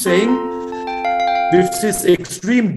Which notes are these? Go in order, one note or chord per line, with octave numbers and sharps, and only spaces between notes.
C4 F4 A4 C6
A#5
A5
G5
F5
F5
G5
F5